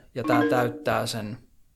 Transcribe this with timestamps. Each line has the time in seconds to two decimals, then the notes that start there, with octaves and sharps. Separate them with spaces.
0.24 D#4
0.33 D4
0.41 A#4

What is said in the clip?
ja tämä täyttää sen